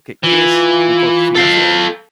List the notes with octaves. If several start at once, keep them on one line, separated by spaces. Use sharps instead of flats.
E3 F4
A4 F5